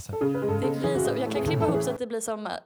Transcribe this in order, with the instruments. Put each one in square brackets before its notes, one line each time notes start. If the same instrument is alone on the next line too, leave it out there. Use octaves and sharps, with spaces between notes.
[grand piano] A4
[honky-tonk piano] C#3 [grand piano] G#4
[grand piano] B4
[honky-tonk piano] G#3
[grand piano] A4
[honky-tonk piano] C#3 [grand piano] A4
[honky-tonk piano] E3 [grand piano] G#4
[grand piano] F#4
[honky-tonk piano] A2 [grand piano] G#4
[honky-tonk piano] A3
[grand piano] G#4
[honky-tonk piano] A2 [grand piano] A4
[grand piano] A4
[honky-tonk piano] E3
[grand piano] G#4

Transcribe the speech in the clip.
sätt. Mm. Det blir så. Jag kan klippa ihop så att det blir som